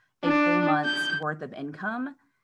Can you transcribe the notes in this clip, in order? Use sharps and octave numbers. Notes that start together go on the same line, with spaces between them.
D4
G6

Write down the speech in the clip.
a full month's worth of income,